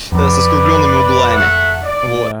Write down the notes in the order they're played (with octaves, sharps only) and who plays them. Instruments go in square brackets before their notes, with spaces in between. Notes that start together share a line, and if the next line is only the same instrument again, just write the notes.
[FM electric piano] F2 A#5 [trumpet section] B4 D5
[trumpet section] A3 E5 F#5
D5